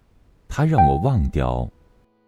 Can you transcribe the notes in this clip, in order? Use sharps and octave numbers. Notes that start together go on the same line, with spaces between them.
G5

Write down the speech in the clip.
它让我忘掉